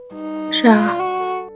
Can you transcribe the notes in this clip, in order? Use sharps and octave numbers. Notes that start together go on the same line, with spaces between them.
D#4
F4
F#4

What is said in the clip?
是啊，